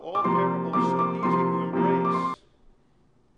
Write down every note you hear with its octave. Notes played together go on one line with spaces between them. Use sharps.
D6
C3 F3 A#3 C6
C3 F3 A#3 D6
D6
C3 F3 A#3 C6
C3 F3 A#3
D6
C6